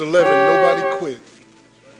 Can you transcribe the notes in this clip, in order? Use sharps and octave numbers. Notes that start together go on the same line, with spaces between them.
G4 C#5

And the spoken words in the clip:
11, nobody quit.